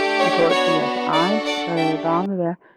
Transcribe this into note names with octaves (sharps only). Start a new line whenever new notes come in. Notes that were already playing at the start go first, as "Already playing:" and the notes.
Already playing: A3 D4 G4
C#5
B3 D4 F#4 C#5
D4 F#4 A4 D5
D5 F#5
A3 D4 G4 E5 G5